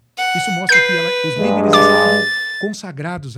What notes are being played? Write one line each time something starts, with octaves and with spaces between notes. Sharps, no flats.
F#5
B4 G6 C7
G2 G#3
D6 A6